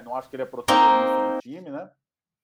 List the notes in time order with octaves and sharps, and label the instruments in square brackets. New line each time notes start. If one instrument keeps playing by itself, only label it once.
[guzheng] A#3 C4 D#4